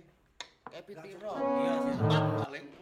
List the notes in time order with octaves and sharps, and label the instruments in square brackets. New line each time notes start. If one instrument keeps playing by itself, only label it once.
[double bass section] B3 C#4
A2 D3 D#3